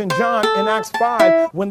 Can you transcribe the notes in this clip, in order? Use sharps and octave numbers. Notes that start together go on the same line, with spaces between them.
C5
A4
A5
E4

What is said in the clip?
and John in Acts 5, when